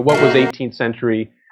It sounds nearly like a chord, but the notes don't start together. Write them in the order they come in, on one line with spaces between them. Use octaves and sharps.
A#3 A3 F#4 D#4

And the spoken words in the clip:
what was 18th century